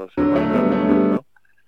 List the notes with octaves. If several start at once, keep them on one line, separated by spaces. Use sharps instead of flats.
D3 F#3
F#3 A3
G3 B3
A3 C#4
G3 B3